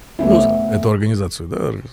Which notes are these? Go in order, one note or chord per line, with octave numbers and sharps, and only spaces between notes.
A3 B3 C#4 E4